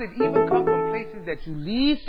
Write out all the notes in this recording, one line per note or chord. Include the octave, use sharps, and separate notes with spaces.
E3 C#4 A4
A4
F#4
A4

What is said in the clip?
it even comes from places that you least